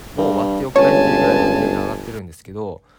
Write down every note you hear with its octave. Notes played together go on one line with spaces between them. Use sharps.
G2
G1 C#2 C#5 G#5 A5